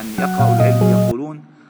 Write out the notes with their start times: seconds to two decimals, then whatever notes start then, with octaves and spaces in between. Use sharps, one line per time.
0.18 F#3 F#5
0.39 A#2 F5
0.60 A#2 D#5
0.81 F#3 G#4